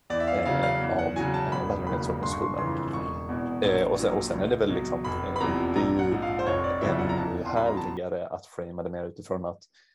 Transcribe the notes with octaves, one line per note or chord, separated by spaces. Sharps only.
E2 D5
E5
F5
C#3 F#3 F5
F5
E2
F#5
C#3 F#3 G#5
A5
E1 B5
D#2 C#3 F#3 B5
G1 C6
C#6
C6
F2 C#3 E3 C6
E1 C#6
E2 B2
A#1
A#2 F#3
C#2
B2 F#3
F1 B5
B5
E2 C3 F3 A#5
A#1 A#5
F#5
G#2 F3
F5
C5
F1 C#5
D5
E2 C#3 F3 E5
F#5
A#5
E2 A5
C6
B2 F#3 B5
A#5
A5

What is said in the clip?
eh, av eh, välgörenhetsorganisationer. Mm. Eh, och, sen, och sen är det väl liksom, eh, det är ju ännu härligare att framea det mer utifrån att